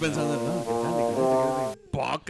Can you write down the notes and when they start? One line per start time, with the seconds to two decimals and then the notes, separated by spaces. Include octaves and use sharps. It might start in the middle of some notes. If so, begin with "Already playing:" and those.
0.13 A#2
0.64 A#2
1.16 C3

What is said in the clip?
pensando, no, es que el jale, que este, que este, y